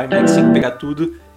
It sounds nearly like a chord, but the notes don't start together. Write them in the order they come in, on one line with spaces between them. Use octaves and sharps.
G3 A#2 E3